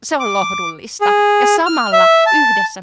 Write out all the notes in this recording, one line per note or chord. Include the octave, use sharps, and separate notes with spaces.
D6
G#4
F6
E5
A5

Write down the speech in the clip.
se on lohdullista. Ja samalla yhdessä